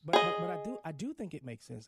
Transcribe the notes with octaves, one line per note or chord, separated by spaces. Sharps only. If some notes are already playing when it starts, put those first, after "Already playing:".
G#4 D#5